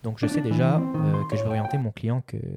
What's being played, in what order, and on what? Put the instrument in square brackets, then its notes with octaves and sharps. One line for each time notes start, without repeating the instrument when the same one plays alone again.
[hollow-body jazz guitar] D4
D4
E3
C4
D#3
C6
C#5
G5
G5